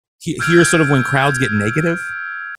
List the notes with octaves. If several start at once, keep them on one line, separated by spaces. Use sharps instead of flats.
E6 F6 G6 G#6 D7 F7